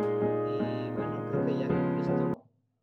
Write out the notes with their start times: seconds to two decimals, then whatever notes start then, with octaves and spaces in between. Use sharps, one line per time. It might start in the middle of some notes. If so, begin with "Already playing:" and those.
Already playing: A#2 G#3 D#4 G#4
0.21 A#2 G#3 D#4 G#4
0.59 A#2 G#3 D#4 G#4
0.96 A#2 G#3 D#4 G#4
1.33 C#3 F3 G#3 B3
1.69 C#3 F3 G#3 B3
2.06 C#3 F3 G#3 B3